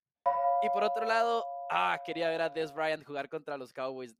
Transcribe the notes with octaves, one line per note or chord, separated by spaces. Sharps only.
C#5 F5 B5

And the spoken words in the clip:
Y por otro lado, ah, quería ver a Des Bryant jugar contra los Cowboys.